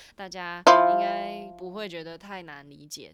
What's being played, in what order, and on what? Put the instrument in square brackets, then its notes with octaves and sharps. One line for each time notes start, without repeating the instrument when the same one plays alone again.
[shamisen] F3 E4 F4